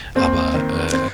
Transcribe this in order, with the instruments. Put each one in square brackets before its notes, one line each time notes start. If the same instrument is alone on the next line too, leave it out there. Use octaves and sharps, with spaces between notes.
[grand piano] D#2 C4
D#3
C4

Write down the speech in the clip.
Aber äh,